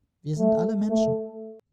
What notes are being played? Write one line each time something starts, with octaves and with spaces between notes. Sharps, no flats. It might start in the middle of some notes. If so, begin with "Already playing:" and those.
A3
A3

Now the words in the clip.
Wir sind alle Menschen.